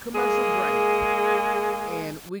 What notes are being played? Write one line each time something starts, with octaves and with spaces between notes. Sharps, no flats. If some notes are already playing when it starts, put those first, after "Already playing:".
G#3 A#3 G#4